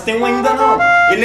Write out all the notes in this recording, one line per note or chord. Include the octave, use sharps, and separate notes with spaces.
G4
A4
A4
F5